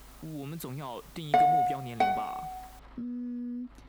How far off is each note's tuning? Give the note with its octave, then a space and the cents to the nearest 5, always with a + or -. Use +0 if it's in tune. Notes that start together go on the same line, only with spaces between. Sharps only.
F#5 -35
F#5 +20